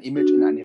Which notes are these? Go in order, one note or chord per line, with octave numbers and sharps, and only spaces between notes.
D4 F#4